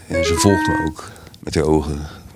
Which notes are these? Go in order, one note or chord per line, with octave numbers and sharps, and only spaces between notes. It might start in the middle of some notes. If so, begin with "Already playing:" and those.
C#5
G#4
E4
D#4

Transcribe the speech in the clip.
En ze volgt me ook met haar ogen.